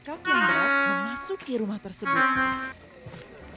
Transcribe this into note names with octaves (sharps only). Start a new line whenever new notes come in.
F#4
F4
D#4
C#4
C#4
C4
C4